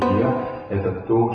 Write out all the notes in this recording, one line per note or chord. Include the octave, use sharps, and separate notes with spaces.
B3 B4 C5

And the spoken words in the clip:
бытия, это то,